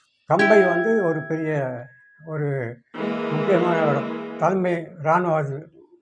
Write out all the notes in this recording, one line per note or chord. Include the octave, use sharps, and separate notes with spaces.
E4 G4 G#6
E3 G#3 A#3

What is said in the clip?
கம்பை வந்து ஒரு பெரிய ஒரு முக்கியமான இடம். தலைமை இராணுவ அது.